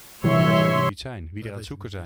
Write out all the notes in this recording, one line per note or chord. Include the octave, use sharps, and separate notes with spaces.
C3 E3 G3 C#5 E5 C6